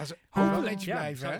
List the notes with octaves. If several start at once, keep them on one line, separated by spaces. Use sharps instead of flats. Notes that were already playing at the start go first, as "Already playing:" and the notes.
G3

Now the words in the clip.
Hopelijk. wel ja, blijven, zou, hè?